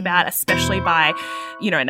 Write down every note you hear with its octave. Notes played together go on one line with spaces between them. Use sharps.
E2 B2 E4 C5
C#6 F#6